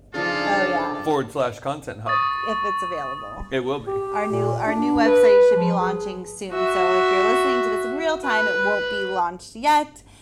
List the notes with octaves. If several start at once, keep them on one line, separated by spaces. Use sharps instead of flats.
C#3 F3 D4 D#4 F4 G#4 A4 D5
C#6 D#6 A6
G4
A#2
D4
B4
F3
G#4
F#4 E5
B4